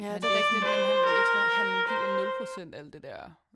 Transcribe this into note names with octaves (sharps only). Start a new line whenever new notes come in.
D5
C5
A#4
C5